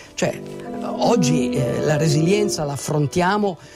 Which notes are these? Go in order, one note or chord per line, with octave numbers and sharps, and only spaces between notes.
G1
G#3 B3 A4 F5
E2 G2 C3 G3 B3
F#1 A2 C#3 G#3 A3 D5
G2 A#2 G3 G#3 A#3 F4